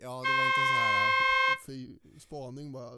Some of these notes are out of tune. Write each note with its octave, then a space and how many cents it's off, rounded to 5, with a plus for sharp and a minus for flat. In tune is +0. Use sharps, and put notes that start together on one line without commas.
C5 +0 C6 +40